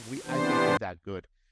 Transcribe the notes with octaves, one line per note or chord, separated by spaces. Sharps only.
C3 E3 B3 D4 C5